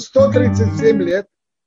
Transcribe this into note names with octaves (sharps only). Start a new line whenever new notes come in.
G#2
D4
G2
D#3
C#4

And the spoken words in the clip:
137 лет,